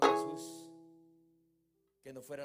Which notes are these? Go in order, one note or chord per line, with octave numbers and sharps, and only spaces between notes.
E3 G#4 C#5